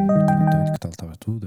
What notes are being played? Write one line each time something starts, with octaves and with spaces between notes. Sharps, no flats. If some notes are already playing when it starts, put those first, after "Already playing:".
Already playing: G3 G5
D#5
D#3
G5
D#3
G5